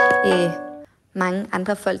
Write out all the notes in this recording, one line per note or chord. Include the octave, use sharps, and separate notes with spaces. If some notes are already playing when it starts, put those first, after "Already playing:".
Already playing: B3 C#5
D4